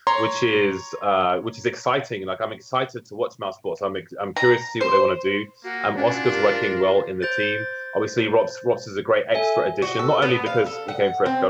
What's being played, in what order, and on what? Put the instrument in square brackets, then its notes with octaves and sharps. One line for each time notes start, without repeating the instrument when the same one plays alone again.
[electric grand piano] C#5 A#5 C6
[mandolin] A#5
C5
[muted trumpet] A#3 [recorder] F#4
[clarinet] C#4 [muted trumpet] D4 [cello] F4 [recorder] F#4
[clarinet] G4 [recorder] A#4
[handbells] C5 G6 A6
A4 E5 G#5
[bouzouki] F#4
A4
B3
F5
A4
F#5
C4